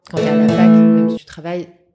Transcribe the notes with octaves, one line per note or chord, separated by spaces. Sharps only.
E3 A3
E3 A3